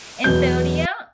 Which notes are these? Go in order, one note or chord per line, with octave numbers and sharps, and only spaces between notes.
E2 B2 F#3 B3 G6